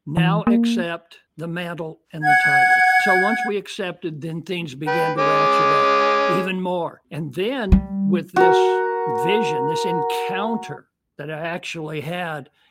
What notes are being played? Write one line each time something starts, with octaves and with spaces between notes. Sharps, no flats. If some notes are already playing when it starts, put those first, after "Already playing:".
E3
A#3
F#5 G#6
B4 G5
G#3 C#4 D6
G3
F#4 A#4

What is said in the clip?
Now accept the mantle and the title. So once we accepted, then things began to ratchet up even more. And then with this vision, this encounter that I actually had